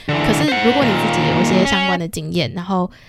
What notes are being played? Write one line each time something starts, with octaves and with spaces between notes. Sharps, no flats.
D3 E3
C5 F#5
D#2 A#2
C#4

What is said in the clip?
可是如果你自己有一些相关的经验，然后